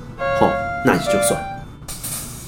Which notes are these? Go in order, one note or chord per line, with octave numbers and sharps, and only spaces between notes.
C#5 F5
E5
D5 F5
G5